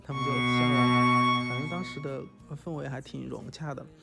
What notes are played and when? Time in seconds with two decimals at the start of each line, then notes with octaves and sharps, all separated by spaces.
0.13 B2 C#6